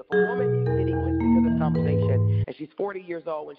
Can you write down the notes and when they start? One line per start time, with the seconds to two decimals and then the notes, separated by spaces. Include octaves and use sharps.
0.12 F#3 G#4
0.38 B2
0.66 E2 A#4
0.93 E2
1.20 A#3
1.47 E3
1.75 G#2 B4
2.02 G#2